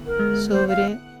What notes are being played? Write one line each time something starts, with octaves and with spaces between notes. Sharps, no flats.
A#4
G#3
C5
F5